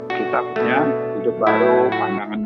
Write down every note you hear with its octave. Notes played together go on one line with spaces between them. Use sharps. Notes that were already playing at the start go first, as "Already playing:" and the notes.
Already playing: B2 A3
F#4
B2 A3
A2 F#3 A3 E4
F#4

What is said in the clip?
kita punya hidup baru, pandangan